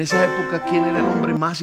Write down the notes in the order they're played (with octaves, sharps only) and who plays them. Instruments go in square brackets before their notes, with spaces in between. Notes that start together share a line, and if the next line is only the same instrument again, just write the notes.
[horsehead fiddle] C4 F#4 [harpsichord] A4 C5 D5
[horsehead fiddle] C4 E4 [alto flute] G5
[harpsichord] F2 [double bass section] G3 A#3 [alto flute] B3